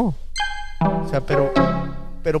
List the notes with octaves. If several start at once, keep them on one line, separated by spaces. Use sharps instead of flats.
G#5 G6 C7
E3 G3
C#4 G4
C#2 F3 C#4 E5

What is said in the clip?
O sea, pero, pero